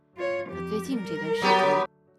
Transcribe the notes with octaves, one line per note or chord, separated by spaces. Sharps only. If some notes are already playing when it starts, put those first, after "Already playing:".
F4 C#5
F2 G4
G3 A#4
F#3 B3 G4